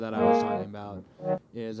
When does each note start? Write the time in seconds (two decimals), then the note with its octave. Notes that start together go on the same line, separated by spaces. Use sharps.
0.13 F#2 G#3 A#3
0.49 D#3 F#3
0.85 F#2
1.20 D#3 F#3